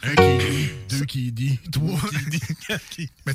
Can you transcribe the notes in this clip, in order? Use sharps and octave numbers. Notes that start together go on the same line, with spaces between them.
F#2 F#4 A#4 F#5 D7